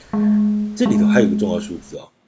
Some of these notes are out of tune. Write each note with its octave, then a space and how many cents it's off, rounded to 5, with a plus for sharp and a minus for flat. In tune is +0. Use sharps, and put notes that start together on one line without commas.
G#3 +15
G#3 +15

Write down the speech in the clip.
这里头还有一个重要数字啊，